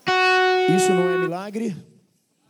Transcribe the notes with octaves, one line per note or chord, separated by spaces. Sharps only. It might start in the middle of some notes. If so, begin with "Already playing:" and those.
F#4